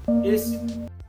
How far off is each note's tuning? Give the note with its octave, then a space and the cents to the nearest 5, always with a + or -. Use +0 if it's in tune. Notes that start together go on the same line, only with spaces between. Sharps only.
A#3 +0 D5 +30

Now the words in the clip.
esse